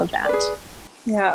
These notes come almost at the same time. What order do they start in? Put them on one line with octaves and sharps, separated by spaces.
D5 B4 G#4